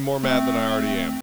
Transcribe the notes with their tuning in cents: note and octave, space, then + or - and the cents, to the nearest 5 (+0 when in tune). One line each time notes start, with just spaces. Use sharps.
A3 +0 C4 +0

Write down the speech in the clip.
more mad than I already am.